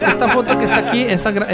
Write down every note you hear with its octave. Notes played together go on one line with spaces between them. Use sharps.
B2 G#3 C#4 G#4 D#5
C#3 G#3 C#4 F4 G#4
C#3 G#3 C#4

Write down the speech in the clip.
Esta foto que está aquí, esa,